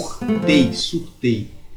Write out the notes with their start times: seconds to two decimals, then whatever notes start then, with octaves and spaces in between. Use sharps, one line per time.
0.21 B3
0.28 A3
0.35 E3
0.42 F3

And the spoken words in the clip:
surtei, surtei.